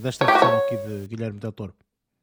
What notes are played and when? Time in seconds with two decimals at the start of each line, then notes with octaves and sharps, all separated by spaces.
0.21 C#5
0.28 G4
0.35 F#4
0.42 C#5